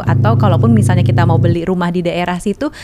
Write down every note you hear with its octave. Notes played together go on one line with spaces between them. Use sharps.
G#2 C3